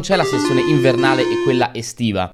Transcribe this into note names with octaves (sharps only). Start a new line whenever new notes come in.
G#4
G4
D4
F4
F4
D#4
F4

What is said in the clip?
c'è la sessione invernale e quella estiva.